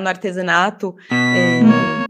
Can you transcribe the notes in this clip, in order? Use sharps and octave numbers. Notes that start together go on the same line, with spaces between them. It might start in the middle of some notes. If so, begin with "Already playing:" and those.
B2 B6
A#3 C#5